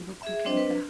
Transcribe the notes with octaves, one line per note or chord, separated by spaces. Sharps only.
G#4 E5
G3 C4 D4 C5 D#5
D4 B4